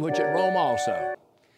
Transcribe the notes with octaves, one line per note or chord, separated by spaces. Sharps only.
D4 G4 A#4 C#5 D5 F#5
F#4 C#5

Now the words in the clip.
which at Rome also.